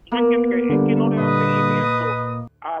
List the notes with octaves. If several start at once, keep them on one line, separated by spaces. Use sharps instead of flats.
A#3 B3
D3 G3 B3
A#2 B4 D#5 D#6